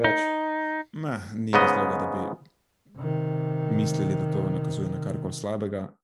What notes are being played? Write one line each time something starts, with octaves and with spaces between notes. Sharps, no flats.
D#4
G#2 C#3 B3 D#5
C3 D#3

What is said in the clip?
več. Ne, ni razloga, da bi mislili, da to nakazuje na karkoli slabega.